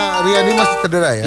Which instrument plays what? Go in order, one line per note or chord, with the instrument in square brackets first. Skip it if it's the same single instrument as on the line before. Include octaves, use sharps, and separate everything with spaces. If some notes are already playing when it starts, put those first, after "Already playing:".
Already playing: [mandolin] D4
[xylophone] A#5 F#6
[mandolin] F#4 [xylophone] A#4
[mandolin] A4
[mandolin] G4 [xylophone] D5 A5 D6 F#6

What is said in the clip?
Riyandi masih cedera ya.